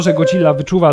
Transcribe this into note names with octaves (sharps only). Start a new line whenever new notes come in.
D5
C#5
C5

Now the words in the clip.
że Godzilla wyczuwa,